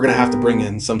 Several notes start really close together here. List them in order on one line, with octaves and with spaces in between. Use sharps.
G4 A#4 B3